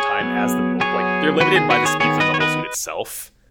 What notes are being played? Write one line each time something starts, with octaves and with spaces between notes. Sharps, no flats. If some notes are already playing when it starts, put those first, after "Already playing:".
Already playing: G#4 C#5
F#3 B3
F#3 B3 G#4 C#5
D#3 B3 F#4 B4
G#4
F#4 B4
G#4 C#5
D#3 B3 G#4 C#5
B4 D#5
C#5
B4 D#5